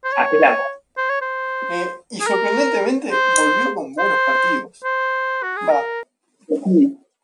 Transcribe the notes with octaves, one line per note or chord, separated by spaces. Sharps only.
C5
C#5
C5
C#5
C5
G#4
A#4
C5
C5
C5
F#4
G#4
A#4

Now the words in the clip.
Así la cosa. eh, y sorprendentemente volvió con buenos partidos. Va,